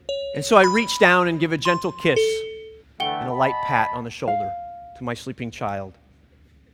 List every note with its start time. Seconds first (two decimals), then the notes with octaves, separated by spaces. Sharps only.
0.09 C#5
0.64 B5
1.65 C6
2.16 A4
3.00 D3 E3 A3 F#5 G5 G7
3.31 D#5 A5 B5
4.27 F5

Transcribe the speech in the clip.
and so I reach down and give a gentle kiss and a light pat on the shoulder to my sleeping child.